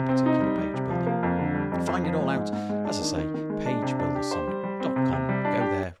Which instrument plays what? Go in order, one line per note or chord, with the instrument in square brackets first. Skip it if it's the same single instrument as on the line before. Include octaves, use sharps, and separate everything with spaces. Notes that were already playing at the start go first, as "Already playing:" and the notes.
Already playing: [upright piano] C3
C4
D#4
G3
G3
C3
F3
A#3
F2
D3
G3
F2
F2
F3
G#3
G#2
G#2
G#3
D4
D#3
D#3
D#3
G#3
D4
C3
D4
G4
C5
G3
G3
C4
C3
C3
G3
D4
G4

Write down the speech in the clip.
particular page builder. Find it all out, as I say, pagebuildersummit.com. Go there,